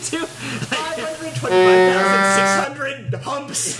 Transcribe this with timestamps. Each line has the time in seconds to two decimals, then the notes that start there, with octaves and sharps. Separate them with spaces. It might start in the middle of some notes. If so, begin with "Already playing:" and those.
1.50 F#3
1.94 G3